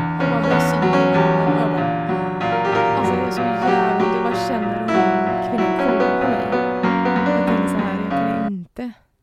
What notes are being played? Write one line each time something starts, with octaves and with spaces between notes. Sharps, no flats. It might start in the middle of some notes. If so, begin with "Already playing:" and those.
Already playing: E2 D3
E2 C#4
C#4
E2 B3
F#3
C#4
E2 G4
D3
A#2
F#3
A#2
A#4
G4
A#2 A#4
F#3
A#2
F#4
F#3 G4
F#3 G4
A#2
A#2
E4
F#3 F#4
A#2
F#3 E4
C#4
F#3
B3
A#2
F#3 B3
F#2 A#3
B3
F#2
D4
F#2
F#2
C#3